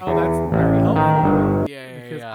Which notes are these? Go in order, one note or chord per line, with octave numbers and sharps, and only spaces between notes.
E2
A1
D#3
G1